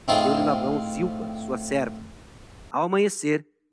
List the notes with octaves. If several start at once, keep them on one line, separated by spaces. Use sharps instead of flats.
A2 C4 D#4 F4 G#4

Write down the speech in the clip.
deu-lhe Labão Zilpa, sua serva. Ao amanhecer,